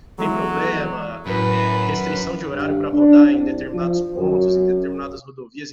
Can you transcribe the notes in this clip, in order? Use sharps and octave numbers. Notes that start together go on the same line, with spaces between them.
E2 F#3 G#3 E4 A4
F#2 A2 B4
G2
D4
C2
F3
F#2